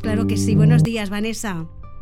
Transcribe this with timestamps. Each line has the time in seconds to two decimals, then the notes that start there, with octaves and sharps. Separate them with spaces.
0.04 G2
0.51 D#3